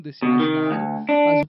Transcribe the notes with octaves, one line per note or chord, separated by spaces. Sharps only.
B2
D#3
D2
D4